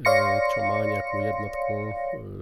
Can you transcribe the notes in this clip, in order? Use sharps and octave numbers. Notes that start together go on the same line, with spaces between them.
C#5 D5 F5 C6 A#6 C#7